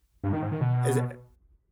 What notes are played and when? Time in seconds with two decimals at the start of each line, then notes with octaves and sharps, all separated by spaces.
0.24 G2
0.33 D#3
0.42 G#2
0.52 D#3
0.61 B2